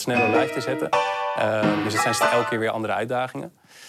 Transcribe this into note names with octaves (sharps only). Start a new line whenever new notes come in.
G#1 B3 D#7
D#4 A#4 E5
B4 D5 G5 A5 C#6
E2 G#2 D#3
G#5 D6 E6 A#6 B6
D5 E5 A5 C6 D#6 F#6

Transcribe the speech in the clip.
sneller live te zetten. Ehm, dus het zijn elke keer weer andere uitdagingen.